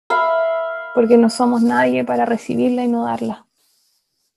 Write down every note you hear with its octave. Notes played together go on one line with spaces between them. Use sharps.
E5 F5 B5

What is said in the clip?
Porque no somos nadie para recibirla y no darla.